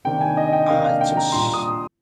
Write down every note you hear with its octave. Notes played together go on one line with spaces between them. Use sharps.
C3 D#3 A#3 D4 G5
G#5
D#5
G5
C3 D#3 A#3 D4 F5
F5
G5
A#5
A#2 G3 D4 C6
D#6